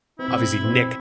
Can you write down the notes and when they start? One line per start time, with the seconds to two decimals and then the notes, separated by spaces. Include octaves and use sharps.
0.19 C4 E4
0.64 C4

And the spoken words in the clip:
Obviously, Nick